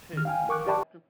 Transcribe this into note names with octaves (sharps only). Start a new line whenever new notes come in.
D#3 F6
F5 G5 G#5
A#4 C#6 D6 F#6
G4 D5 G5 A5 B5